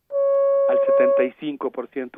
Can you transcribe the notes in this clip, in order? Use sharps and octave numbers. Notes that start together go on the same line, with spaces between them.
C#5
C#5